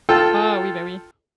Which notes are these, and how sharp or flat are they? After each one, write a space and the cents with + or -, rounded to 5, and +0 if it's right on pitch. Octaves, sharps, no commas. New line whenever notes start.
F4 +0 A4 +0 G5 +0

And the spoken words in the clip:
Ah oui, ben oui.